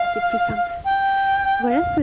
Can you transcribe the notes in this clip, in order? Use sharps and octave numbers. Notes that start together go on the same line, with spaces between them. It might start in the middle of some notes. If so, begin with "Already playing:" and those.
Already playing: F5
G5
F5